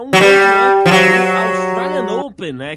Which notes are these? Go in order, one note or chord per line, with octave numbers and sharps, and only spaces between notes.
F#3
G3
F3
F#3